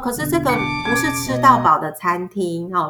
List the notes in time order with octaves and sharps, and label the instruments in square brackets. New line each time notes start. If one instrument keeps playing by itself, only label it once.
[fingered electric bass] E1 E2 D3
[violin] A5 D6 [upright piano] C#7
[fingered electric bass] E1 C#3 [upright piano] G#6
[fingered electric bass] B2 [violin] D#5